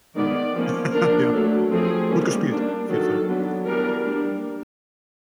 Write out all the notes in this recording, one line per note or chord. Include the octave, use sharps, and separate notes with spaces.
D#3 G#3 B3 D5
F3 A#3 C#4
F3 A#3 D4 A#4
F#3 A3 D4 A4
F3 A3 C4 G#4
D#3 G3 A#3 C#4
G3 A#3 D4
D#3 F#3 A#3 A4
F#3 B3 D4
E3 G3 B3 D4 A#4
G3 A#3 D4